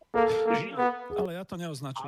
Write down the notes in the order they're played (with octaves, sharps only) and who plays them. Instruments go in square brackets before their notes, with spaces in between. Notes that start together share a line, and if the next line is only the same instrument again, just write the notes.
[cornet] A#3 [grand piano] A4
[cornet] A#3
B3
[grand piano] G#4